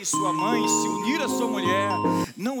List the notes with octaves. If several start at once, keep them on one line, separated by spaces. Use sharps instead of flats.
D#3 C6
A#5
A#3 D#4 G#4
A#5
G#3
C4 F#4 C5
G#2 C6
A#5
F3 C4 D#4 A#4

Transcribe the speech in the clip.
e sua mãe se unir à sua mulher não